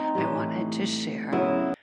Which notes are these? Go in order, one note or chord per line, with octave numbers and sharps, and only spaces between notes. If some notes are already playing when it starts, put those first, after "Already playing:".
Already playing: A3 C4 D#4
A2 E3 G3
C#3 F#3 B3 E4